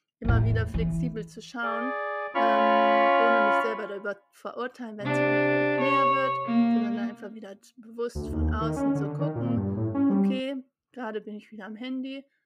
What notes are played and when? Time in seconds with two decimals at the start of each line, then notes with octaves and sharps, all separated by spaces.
0.25 E2 A2
0.74 E3
1.63 G#4 D5
2.35 C#4 F4 B5 C#6 F6
5.01 C3 D4
5.80 C#5
6.46 A#3
8.15 D2
8.33 D#2
8.61 D#3
8.76 C#4
8.95 D3
9.19 D#3
9.36 A#2
9.56 G2
9.77 A2
9.94 C#4
10.10 G3